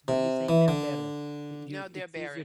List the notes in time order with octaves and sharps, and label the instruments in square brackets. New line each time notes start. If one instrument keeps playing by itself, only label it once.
[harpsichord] C3
E3
D3